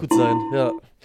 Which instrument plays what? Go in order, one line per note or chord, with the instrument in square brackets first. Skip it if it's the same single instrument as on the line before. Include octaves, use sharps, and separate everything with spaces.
[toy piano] E4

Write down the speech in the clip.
gut sein, ja.